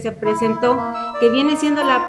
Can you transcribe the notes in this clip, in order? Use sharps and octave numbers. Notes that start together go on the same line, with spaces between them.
E4
E4
E5
A#3
E6
D5
D#4
F4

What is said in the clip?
se presentó, que viene siendo la